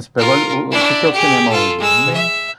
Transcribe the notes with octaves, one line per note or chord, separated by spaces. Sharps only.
F4 A#4
D4 E4
G4 G#4
F4 A4
G#3 E6
E5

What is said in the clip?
Você pegou o, o que é o cinema hoje? É um- Sim.